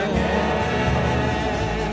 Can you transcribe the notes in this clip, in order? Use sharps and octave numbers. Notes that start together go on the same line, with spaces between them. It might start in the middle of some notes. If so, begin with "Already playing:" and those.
Already playing: F#2 D#3 A3
B4 D#5
E2 B2 F#3 C#5 E5
B4 D#5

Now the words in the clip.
again.